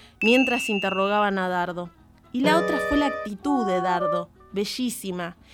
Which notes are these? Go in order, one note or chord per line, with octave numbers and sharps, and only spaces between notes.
E7 F7
E3 F#3 G#4 B4 D5 D#5
F#4
D5